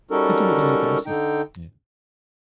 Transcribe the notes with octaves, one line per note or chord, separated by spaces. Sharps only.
G3 C#4 D#4 F#4 A4 A#4
D3 D#4 G5